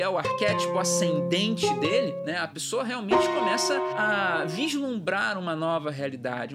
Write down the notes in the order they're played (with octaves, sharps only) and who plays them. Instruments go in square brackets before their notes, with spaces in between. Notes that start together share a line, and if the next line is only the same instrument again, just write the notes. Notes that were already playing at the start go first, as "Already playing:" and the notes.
[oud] C5
F3
G#4
C#5
[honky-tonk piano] F4 F#4 D#5 A#5 C6